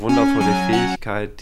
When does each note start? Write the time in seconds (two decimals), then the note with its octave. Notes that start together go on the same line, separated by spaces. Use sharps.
0.09 C#4 G#5
0.41 F#3 G#5
0.73 F#3 F#5